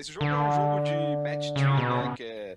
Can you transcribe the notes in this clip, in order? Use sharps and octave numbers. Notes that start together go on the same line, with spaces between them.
D3
C#3
B2